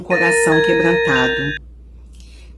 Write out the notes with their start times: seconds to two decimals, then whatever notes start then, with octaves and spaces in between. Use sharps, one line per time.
0.10 A#4 A6 A#6 D#7
0.52 G#6
1.12 G6 F7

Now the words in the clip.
coração quebrantado,